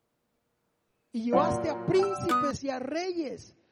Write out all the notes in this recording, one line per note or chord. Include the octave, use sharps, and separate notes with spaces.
A#2 F#3 A#3 D5 F#5 C6
G5 E6
B3 D#6 F#6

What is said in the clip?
Y llevaste a príncipes y a reyes